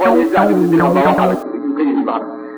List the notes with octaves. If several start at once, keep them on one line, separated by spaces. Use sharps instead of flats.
A#3
B3
G3
G#3
F#3
F3
E3
F3
F#3
F#3
F#3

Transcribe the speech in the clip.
iyo jacd ibnu dirham baa waxaa layuu ka yimi macna